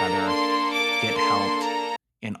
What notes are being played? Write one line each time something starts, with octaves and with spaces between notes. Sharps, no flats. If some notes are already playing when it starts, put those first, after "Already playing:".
Already playing: A#3 D4 A4 A#5
C6
D6
C6
A#5